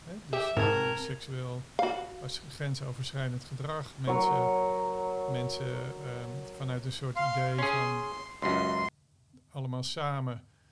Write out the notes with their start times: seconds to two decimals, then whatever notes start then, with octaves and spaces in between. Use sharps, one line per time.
0.33 G4 E5
0.57 G#2 C4 A#4 A5 G#6
1.79 F#4 F5
4.07 F#3 A#4 C#5
7.16 F5 C6
7.58 C#4 G#4 C6
8.42 C#2 F#2 C6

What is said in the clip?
Hè? Dus uh, seksueel als grensoverschrijdend gedrag, mensen, mensen um, vanuit een soort idee van allemaal samen